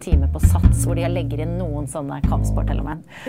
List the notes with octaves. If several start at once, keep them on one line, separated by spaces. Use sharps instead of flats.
D#2
F2
A#1 C#4
G#1